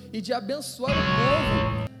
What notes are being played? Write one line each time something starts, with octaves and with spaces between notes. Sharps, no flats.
B1 E2 G#3 C#5
G#2
E2 A2